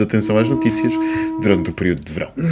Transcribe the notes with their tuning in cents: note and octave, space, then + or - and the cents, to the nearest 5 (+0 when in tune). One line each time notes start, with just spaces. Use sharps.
E4 -45